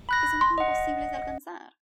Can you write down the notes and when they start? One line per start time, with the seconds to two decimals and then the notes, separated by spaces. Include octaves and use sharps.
0.09 B5 F#6 A#6
0.41 C6
0.58 D#5 F#5